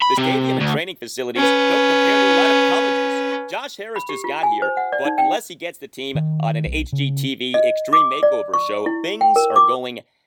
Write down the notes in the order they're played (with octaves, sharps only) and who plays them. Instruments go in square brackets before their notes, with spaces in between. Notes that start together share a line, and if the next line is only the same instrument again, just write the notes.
[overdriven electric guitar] B5
C3
D2
[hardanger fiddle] C#4 B4
[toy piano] B5
G4
F4
G#5
C5
F#5
D5
D#4
G5
[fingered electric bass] D#3
B1
C#3
[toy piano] D#5
D6
D5
C#6
E4
G5
A#4
D6